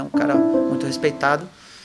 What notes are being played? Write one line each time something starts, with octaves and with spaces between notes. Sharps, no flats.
D4
E4
C4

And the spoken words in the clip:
um cara muito respeitado